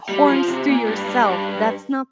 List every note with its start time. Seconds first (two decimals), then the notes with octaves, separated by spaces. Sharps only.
0.09 G3
0.28 F3
0.48 C3
0.67 A#2
0.86 G2
1.06 G2
1.25 G2